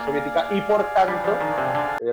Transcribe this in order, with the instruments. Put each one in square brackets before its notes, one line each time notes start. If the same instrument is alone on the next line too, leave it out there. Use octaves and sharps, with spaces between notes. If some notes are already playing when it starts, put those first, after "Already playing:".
Already playing: [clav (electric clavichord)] A#3 [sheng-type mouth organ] G#4 D5 F5
[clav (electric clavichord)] G3 [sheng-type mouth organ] D4 G#4 D5 F5
[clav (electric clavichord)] F3
D#3
C3
D3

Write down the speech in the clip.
Soviética y por tanto eh,